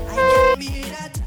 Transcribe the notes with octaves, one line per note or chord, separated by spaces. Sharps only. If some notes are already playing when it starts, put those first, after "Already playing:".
Already playing: E3 A3
B3 E4 B4 C5